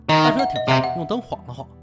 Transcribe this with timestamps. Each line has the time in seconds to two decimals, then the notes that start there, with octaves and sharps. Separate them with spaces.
0.09 D#3 D#5
0.24 E5
0.39 F#5
0.56 D#5
0.68 C3 E5
0.84 F#5